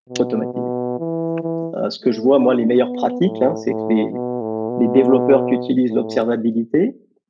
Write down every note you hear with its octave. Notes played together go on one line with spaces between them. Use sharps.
B2
B2
E3
E3
A3
D4
B3
A2
A2
B2
A2
B2
A2